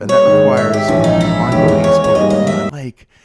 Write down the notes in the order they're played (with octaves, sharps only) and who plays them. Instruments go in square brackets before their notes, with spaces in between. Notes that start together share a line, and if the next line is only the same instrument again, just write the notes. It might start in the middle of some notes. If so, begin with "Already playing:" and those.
Already playing: [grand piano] G3 A#3
[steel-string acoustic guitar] C#5
[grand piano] G#2 D#3 G#3 D#4
[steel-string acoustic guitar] E5
G4
[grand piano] A#1 G#2 E3 [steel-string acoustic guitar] C#4
[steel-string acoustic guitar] D#4
E4
[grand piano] E2 D#3 G#3 C#4 [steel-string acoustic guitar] G4
[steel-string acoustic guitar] A#4
C#5
C#5
[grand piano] G#2 G3 A#3 [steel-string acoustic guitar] D#5
[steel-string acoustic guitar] D#5
E5